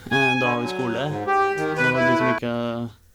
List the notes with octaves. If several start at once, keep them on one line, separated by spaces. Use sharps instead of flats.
G#5
D3
F#3
G#2
G4
D#3
B4
E4
A3